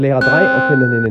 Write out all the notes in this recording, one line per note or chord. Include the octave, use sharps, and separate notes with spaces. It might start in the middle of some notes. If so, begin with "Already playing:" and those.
C4 F#6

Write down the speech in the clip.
Lehrer 3, okay, nee, nee, nee,